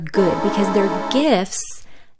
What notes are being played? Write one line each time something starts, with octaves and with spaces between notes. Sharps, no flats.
G#3 C#4 D#4 E4 A4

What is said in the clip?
good because they're gifts